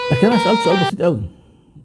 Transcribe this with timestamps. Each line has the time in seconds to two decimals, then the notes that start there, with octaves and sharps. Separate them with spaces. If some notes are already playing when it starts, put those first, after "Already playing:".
Already playing: B4
0.32 A#4
0.65 A#4
0.72 G4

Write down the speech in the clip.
لكن أنا سالته سؤال بسيط قوي.